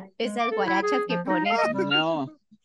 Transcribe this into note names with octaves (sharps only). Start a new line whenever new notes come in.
G#3
D6
A4
E4
G#4
F3
D#4
F5
D#5
G3
F6